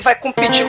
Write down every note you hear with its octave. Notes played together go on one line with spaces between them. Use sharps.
A#3
C4